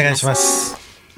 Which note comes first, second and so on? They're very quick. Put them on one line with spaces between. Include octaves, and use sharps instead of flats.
C#4 G4 F#4 B3 A#3